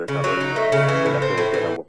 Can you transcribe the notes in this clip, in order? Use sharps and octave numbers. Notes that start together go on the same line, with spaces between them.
C#3
F#3
D#4
A3
C#3
E3
A2
C4
A2
E3